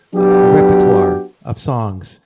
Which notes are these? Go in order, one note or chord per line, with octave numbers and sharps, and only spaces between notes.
F#3 B3 D4 F#4 G4